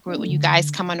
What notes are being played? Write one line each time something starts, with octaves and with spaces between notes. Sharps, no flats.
D4
A3
D3